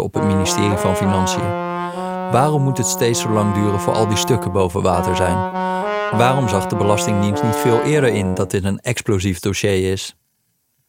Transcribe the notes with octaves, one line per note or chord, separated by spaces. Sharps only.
D#3
F3
G#3
F#3
F3
F#3
F#3
F3
F#3
F#3
G#3
F#3
F#3
F3
D3
F#2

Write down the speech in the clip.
op het ministerie van Financiën. Waarom moet het steeds zo lang duren voor al die stukken boven water zijn? Waarom zag de Belastingdienst niet veel eerder in dat dit een explosief dossier is?